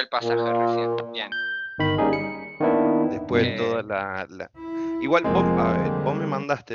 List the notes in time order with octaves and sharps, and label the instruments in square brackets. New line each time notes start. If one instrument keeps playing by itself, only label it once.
[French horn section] A#2
[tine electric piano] G6
G1 D#3 B5
G3 A#3 C#4 D#4 G#4
C#7
D#3 A#3 B3 D4 E4
G2 B2
[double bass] E4
[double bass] F1 F3 [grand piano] G#3 A#3 C4
[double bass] D3 G3